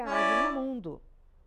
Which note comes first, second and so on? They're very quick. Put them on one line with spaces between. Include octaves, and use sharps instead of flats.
C#4 E4 D5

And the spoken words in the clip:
age no mundo.